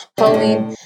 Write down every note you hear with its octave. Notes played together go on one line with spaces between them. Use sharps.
G3
D3
A2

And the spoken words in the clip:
hoeing,